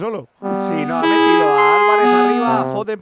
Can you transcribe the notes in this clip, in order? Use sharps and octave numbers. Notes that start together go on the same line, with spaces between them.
G3 B3
E4 G#4
C6
B3
C3